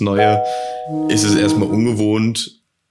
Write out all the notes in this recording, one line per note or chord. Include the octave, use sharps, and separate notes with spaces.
B4 D#5 F#5
D#3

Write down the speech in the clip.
Neue ist es erstmal ungewohnt,